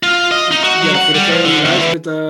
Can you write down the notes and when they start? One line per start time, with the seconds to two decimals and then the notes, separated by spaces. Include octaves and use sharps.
0.03 F4
0.31 D#5
0.51 D#4
0.64 F#4
0.82 F#3
0.95 F#5
1.15 G3
1.30 F3
1.45 D3
1.65 E2
1.78 E3